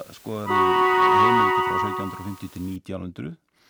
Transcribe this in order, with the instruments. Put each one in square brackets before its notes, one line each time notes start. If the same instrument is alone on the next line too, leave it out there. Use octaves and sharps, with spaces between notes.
[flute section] F#4 A#5 B5 D#6